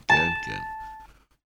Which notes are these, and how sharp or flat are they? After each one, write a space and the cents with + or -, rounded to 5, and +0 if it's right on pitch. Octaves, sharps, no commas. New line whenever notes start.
A5 -5